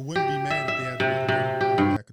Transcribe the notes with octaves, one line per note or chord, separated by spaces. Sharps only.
G4
E5
E5
C3
C3
G4
G2